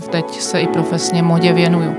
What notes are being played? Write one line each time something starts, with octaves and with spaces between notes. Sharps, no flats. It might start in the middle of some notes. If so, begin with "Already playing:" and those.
Already playing: B2 A3 C#4 A4 C#5
G#4 B4
F#4 A4
F#4
B2 A3 C#4 E4 G#4
F#4
B2 A3 C#4 F#4
E4 G#4
E4 G#4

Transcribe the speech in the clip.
teď se i profesně modě věnuju.